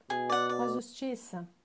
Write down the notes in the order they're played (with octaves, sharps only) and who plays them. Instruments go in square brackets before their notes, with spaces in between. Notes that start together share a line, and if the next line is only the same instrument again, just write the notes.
[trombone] B2 [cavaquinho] G#4
[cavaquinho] D5 F#5
D5